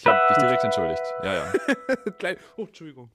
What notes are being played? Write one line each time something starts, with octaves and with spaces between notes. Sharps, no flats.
B4 E5 F#5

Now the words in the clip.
Ich habe dich direkt entschuldigt. Ja, ja. Klein. Oh, Entschuldigung.